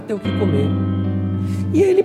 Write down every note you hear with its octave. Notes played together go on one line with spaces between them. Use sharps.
G2 F#3 C4 D#4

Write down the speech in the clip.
ter o que comer. E ele